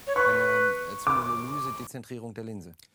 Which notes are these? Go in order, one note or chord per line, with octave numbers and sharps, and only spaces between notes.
C#5
B4 C#6
D6